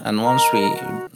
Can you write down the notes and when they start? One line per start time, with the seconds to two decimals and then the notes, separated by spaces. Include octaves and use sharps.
0.22 A#4 D#5 A#5
0.72 F#4